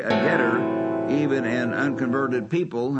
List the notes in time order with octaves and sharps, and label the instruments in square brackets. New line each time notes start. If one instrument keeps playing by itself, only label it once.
[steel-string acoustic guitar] A2 C3 E3 F#3 A3 C4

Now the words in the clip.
a getter, even in unconverted people,